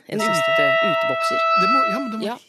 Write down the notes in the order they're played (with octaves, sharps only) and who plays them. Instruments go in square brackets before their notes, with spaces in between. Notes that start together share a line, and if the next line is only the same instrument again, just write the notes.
[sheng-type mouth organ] E5 [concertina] A#5
[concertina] E5 [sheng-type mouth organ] E6